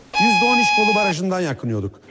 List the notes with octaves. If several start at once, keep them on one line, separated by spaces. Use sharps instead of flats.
G#5